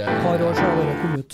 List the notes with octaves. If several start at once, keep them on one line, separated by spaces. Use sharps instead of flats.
G2 E3 A3 G4 B4
A4
E2 D3 F3 A3 G4 B4